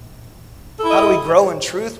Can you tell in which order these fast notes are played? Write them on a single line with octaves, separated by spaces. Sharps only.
A4 E4 D#5